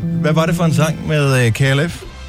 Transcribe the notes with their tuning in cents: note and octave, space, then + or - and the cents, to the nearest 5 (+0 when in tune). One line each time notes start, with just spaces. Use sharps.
E3 +30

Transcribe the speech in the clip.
hvad var det for en sang med øh, KLF?